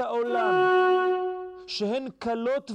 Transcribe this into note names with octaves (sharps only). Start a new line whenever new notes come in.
F#4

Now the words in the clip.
העולם שהן קלות